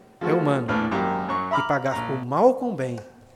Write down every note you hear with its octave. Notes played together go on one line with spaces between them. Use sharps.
F3 G#3 A3 F#4
A#1 E2 A2 D4 B4 F6
G#1 F#2 A#3 G4 D6
F#2 F#3 C#6
E5 A#5 B5 D6 F6
A#1 A#5